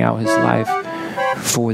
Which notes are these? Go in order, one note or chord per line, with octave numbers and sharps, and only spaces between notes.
E4 C#5
A3
G4 F#5
E4
C5 C#5 G5 B5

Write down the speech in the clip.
out his life for